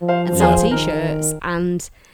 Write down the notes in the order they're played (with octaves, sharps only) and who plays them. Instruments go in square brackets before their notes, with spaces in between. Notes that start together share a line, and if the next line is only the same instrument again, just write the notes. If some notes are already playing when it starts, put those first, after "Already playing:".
Already playing: [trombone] F3
[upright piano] C5 F5
G#4 C5
[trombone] D#3 [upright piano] A#4